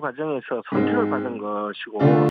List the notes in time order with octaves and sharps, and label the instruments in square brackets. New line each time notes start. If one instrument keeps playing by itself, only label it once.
[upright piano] G#2 G#3 C4
D3 A3 D4 F4